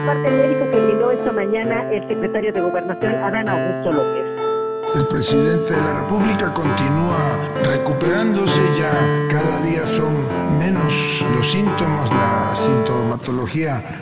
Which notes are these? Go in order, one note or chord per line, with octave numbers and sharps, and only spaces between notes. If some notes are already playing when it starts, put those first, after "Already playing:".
Already playing: D3
C4
A3
A3
C3
A3
F4
C3
C3
A4
A4
A4
A3
G2
G2
G2
D3
C4
F3
D3
D3
F2
A3
F2
D3
D3
G2
G2
A3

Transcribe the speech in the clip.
parte médico que brindó esta mañana el secretario de Gobernación, Adán Augusto López. El presidente de la República continúa recuperándose, ya cada día son menos los síntomas, la sintomatología